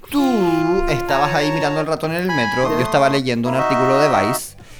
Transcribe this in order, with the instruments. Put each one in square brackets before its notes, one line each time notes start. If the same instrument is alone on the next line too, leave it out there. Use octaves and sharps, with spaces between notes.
[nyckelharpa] F4
[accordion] C#5 A5 A#5
[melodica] G#5 B5
A3 C6 D#6
A#3 E4
D#4 F#4 D#5 E5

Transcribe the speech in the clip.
tú estabas ahí mirando al ratón en el metro, Ya. yo estaba leyendo un artículo de Vice